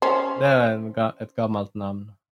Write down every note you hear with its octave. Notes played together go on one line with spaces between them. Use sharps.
C#4 C5